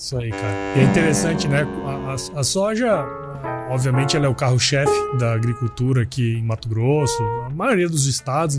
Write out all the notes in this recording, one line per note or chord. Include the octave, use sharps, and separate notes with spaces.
G2
C#2 F#3
F#2
C#4 G#4 A4
E4 A4 D#5 G5
C#4 F4 A4 F5 F#5
G#4
A#4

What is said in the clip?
Isso aí, cara. E é interessante, né? A, a, a soja, obviamente, ela é o carro-chefe da agricultura aqui em Mato Grosso, a maioria dos estados,